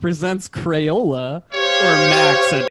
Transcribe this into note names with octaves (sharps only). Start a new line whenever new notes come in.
G4 C5 C#5 F5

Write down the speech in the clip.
Presents Crayola or Max at